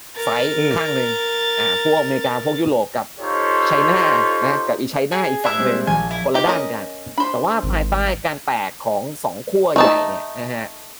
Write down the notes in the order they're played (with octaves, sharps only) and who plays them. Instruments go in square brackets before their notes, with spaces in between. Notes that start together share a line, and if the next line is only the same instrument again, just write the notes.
[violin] A#4 A6
[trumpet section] D#4 F4 G4 A4 C5 C#5
[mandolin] G#4
D4 E4 E5
[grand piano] G3 G#3 C4
[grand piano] A#1 [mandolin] G#5
[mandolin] E4
[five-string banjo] D#4 G4
C#4 A#4 D#5
[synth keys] D4 [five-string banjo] C5 B5
[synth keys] G#1
[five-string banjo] A3 D#4 A5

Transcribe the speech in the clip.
ไซส์ข้างหนึ่งอ่าพวกอเมริกาพวกยุโรปกับไชน่านะกับอีไชน่าอีกฝั่งหนึ่งคนละด้านกันแต่ว่าภายใต้การแตกของสองขั้วใหญ่เนี่ยนะฮะ